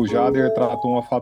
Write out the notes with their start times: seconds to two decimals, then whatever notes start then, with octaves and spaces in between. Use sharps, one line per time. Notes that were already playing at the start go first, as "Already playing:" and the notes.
0.08 G3 C#4 G#4 A#5
0.36 G4 A4 E5
0.63 G#5